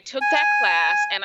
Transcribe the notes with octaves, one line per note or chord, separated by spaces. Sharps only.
G#5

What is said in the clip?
took that class and